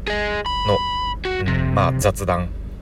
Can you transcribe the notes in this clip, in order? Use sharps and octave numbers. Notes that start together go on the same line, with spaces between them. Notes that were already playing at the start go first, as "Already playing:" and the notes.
G#4 D#5
B5
F#4
C3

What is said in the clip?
の、うんまあ、雑談。